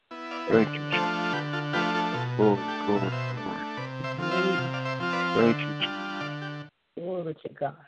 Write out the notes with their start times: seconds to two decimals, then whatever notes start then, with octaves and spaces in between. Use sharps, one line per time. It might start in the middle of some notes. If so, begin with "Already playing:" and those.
0.11 B3 E4
0.31 D5 F5
0.52 D3 C5 E5
0.92 F3 A3 D4 F4 A4 C5
1.33 D3 G4 B4
1.53 F4 A4
1.73 F3 A3 D4 F4 G4 B4
1.95 F4 A4
2.14 B2 F4 A4
2.42 F4
2.55 A3 D4
2.68 G4
2.96 B2 E5
3.03 F5
3.12 C5 E5
3.37 A3 D4
3.77 C3 B4 D5
4.04 C5 E5
4.18 F3 C4 F4
4.31 C5 E5
4.58 C3 F5
4.74 D5 F5
4.85 C5 E5
5.00 F3 C4 F4
5.13 B4 D5
5.39 D3 C5 E5
5.80 G3 D4 F4
6.21 D3 D5 F5
6.42 G4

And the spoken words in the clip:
Thank you, Jesus. Glory, glory, glory. Hallelujah. Thank you, Jesus. Glory to God.